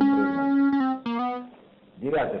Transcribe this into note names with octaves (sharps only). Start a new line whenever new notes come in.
C#4
C#4
C4
A#3
B3